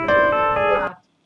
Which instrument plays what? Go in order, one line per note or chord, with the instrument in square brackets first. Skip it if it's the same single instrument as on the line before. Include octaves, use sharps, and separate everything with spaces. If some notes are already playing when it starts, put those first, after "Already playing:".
Already playing: [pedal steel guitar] E4
[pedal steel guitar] C5 [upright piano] D5
[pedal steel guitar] A4
[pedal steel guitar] G#4 [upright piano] D5